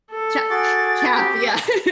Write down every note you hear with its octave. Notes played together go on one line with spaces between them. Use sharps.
A4
F#4 G#4 D6 A6
C4 G4